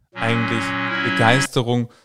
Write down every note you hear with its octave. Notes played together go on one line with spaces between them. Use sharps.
A#2 F#3 C#4
F#3 C#4 E4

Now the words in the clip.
eigentlich Begeisterung